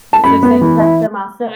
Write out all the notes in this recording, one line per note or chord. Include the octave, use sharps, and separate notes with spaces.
A5
F#2 B5
B3
E3
E4